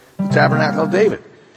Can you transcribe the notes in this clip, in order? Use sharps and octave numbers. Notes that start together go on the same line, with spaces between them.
G3
C3
C4
A#3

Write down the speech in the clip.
the tabernacle of David.